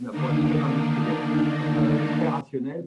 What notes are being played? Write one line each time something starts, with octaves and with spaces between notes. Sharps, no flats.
D3 D#3 A#3 D4 D#4